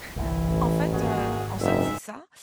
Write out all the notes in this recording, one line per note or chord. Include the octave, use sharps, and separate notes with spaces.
G1 C2 E3 E4
A1
G#1 A#3 F#4 G#4
F#1 G#3 C4 D#4 E5